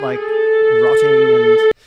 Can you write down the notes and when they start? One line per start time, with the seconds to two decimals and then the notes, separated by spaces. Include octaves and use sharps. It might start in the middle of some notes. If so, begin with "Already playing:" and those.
Already playing: G#4
0.19 A4